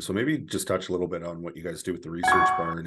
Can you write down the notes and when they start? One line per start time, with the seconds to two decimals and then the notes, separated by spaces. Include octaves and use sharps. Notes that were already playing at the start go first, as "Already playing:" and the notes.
2.23 F#5
2.28 G#6
2.32 C#6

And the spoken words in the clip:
So maybe just touch a little bit on what you guys do with the research barn.